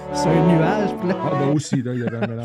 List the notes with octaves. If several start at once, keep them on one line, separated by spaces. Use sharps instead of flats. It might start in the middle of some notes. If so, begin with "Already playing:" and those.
Already playing: D2 D3 F#3
D4
B3
A3
B3
B3
A2 F#3 A3
B3
E4
F#4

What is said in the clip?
sur un nuage. Là, Ah, ben aussi, là, il y avait un mélange.